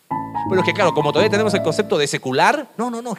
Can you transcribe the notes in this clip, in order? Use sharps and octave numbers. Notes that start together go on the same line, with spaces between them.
A1 A5 B5
G#5 A#5
A2 E3 A3
A5 B5
A1 A#5 C6
A5 B5
A2 E3 A3 A5 B5
D#5 F5
A1 D5 E5